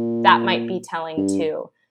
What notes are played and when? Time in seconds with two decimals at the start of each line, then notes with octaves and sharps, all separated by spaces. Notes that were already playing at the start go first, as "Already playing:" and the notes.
Already playing: A#2
1.17 G2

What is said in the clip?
that might be telling too.